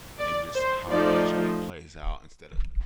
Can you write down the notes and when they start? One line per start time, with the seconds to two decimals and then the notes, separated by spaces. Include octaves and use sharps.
0.19 D5
0.54 C5
0.89 F3 A3 D#4 D5